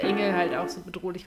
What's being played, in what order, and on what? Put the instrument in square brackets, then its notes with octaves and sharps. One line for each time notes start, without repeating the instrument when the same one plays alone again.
[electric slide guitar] C#4 D4 F4 F#4 G#4 A4